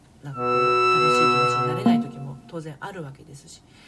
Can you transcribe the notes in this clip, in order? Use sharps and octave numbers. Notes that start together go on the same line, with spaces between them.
B2 E6
A#3